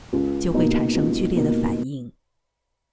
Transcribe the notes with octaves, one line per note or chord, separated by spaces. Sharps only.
C#2
B2 A#3 D#4
C#2
B2 A#3 D#4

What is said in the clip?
就会产生剧烈的反应。